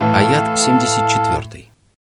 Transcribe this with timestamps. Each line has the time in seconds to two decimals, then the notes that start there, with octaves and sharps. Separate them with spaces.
0.01 A2 E3 A4 F5 A5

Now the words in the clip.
аят 74.